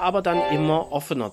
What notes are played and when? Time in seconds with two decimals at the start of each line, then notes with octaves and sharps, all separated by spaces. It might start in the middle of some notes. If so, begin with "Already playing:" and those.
0.31 C4 G4 D5 F5 A5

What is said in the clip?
aber dann immer offener